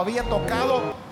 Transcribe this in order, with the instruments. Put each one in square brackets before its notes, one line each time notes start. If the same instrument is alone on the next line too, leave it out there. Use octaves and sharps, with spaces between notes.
[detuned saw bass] F#1 [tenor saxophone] A#4
[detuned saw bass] F2 [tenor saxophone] F#4 [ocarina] B4
[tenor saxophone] G#4
[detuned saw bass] D#3 [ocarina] E5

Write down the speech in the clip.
había tocado